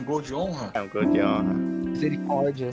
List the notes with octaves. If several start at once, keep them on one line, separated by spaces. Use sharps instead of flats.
F#3 C4 D4 E4